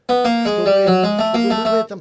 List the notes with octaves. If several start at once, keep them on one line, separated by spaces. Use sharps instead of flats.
B3
A#3
G#3
G3
F#3
G#3
A3
A#3
A3
A3